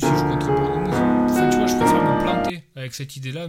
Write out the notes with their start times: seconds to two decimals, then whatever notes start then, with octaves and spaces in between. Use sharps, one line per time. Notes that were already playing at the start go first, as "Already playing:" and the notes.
0.02 D2 D3 F3 A#3 A#4
0.47 G#4
0.92 G#2 F3 B3
1.36 F#4
1.80 G#2 F3 A#3 D4 A#4
2.09 D5
2.28 F5